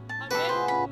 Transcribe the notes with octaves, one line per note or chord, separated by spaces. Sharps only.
A5
F#4 G4 A4 B4 E5 G5
F4 G#4 C5 F#5
B5